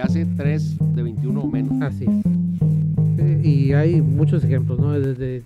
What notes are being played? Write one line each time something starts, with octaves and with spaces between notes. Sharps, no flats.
G3
G2 F3
G2 D#3
G2 D#3
D3
G#3
D4
D3 C4
C4
G2
G#3
G2 F3
G2 D#3
G#2 D#3
D3
G#2
D#3
G#2 D3
D#3
G#2
D3
G#2 D#3
G#2 D#3
D3